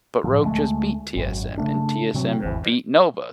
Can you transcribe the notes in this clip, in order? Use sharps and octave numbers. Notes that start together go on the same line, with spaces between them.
A2 F3
D2 G#3 A3
G#1 F#2
C#3 A3 D4
C3 F#3 C4
G#1 E2 E3